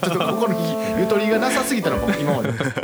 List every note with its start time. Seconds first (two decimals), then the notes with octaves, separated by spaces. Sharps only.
0.17 A3 C4 D6
1.31 F3 B3 C#4
1.82 C#4 B4 D5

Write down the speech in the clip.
ちょっと心にゆとりがなさすぎたのかも今まで。